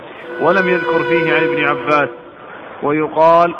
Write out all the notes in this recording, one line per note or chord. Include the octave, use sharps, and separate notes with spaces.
F4 B4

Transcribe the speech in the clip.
ولم يذكر فيه عن ابن عباس ويقال